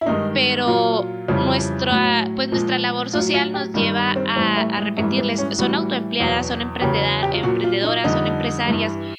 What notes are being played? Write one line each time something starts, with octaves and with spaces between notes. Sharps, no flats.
E4
G2 D#3 G#3 D#4
A#2 F#3 F4
F2 C#3 E3 G3
A2 F#3
A#2 F3 G#3
A2 F#3 F4
F4
G4
G2 D#3 G3 F4
C4
A2 E3 G3 C4
A3
G#3
G#2 E3 G3 A3
B3
C#4
A2 E3 G3 F#4
E2 B2 F#3
E2 C#3 F#3 G4
G4
F4
A#2 F#3 F#4
F4
D#4
F2 D3 G3 D#4
G2 E3 G3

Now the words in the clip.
pero nuestra, pues nuestra labor social nos lleva a, a repetirles, son autoempleadas, son emprendedoras, son empresarias,